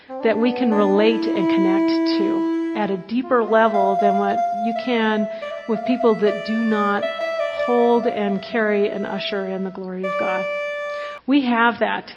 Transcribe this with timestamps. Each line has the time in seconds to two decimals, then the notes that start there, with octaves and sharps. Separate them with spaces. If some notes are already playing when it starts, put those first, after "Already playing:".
0.09 C4
0.20 D4
0.46 B3
0.71 D4
0.96 E4
1.35 E4
3.24 F4
3.49 E5
3.74 F5
3.99 F5
4.37 F5
4.76 E5
5.01 E5
5.42 D5
5.51 E5
5.76 F5
5.83 E5
5.91 F5
6.01 E5
6.27 D5
7.02 E5
7.20 E5
7.40 D5
7.59 D5
7.78 E5
8.03 F5
8.28 E5
8.54 E5
10.04 D5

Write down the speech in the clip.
that we can relate and connect to at a deeper level than what you can with people that do not hold and carry and usher in the glory of God. We have that.